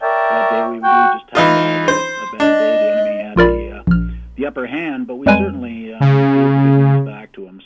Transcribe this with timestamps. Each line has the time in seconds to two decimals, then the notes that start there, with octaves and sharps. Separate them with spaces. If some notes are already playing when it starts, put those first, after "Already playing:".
0.02 A#4 C#5 D5 E5 G5 A5
0.84 F#4 G5
1.35 E3 D#4 F4
1.88 C5
2.40 D4 D#5
3.36 A#1 F4 A#4 D5 B5
3.87 A#1 F6
5.26 F2 G3 G#3 B4 G#5 D#7
6.00 C#3